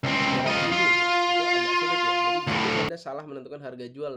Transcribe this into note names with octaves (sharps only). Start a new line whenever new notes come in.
C#2 C4
F4 D#5
F4
D2 A2